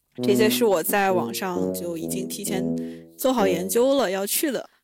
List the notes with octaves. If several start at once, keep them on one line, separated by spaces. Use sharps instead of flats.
B2
A#2
F#2
E2
E2
F#2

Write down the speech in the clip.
这些是我在网上就已经提前做好研究了要去的。